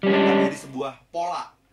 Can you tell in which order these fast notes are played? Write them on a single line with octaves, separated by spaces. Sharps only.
G3 C#4 G#3 D4